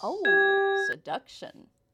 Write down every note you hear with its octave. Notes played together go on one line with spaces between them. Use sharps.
G4 G#6